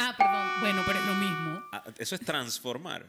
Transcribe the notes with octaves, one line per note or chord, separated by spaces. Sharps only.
F#4 G5 D6